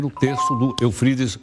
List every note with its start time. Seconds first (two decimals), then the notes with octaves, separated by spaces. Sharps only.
0.17 B5
0.27 F#5
0.38 C6